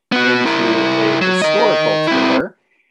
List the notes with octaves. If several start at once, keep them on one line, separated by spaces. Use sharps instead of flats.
B3 F#4
E4 A#4
F#3
A#4 D#5
C4 E4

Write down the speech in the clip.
into a historical thriller.